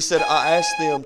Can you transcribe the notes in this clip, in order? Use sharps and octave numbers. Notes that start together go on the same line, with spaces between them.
G#5